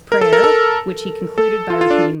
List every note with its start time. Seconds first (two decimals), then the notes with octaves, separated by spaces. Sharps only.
0.12 A#4
0.21 A4
0.33 A#4
0.44 A4
1.38 A4
1.70 F4
1.81 F4
1.90 D4